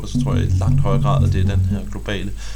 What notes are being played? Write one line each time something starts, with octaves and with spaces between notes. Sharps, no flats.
C#3 B3
F#2 B3
F#2 C#4
C#3 B3
C#3
A#3
C#3
F#2 A#3
F#2
G#3
F#2
G#3